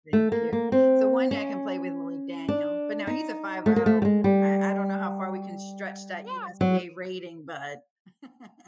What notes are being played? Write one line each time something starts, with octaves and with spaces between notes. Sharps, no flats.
A3
A#3
A#3
C4
C#4
D4
D#4
A3
A#3
A3
G3
G#3
G3
F#3